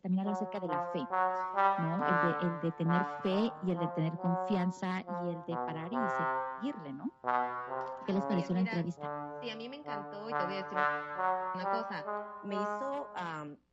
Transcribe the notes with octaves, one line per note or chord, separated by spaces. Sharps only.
F#3
F3
F#3
G3
D3
D3
D#3
F3
F#3
F3
B2
C3
B2
C3
C#3
D3
D3
D3
D3
F#3
G3
G#3
G#3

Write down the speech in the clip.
también habla acerca de la fe. ¿No? El de, el de tener fe y el de tener confianza y el de parar y seguirle, ¿no? ¿Qué les pareció la entrevista? Sí, a mí me encantó y te voy a decir una cosa. Me hizo am,